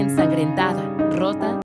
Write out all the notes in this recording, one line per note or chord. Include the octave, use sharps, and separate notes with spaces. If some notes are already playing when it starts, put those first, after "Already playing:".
Already playing: C#3
D#4
G3
D#4
G3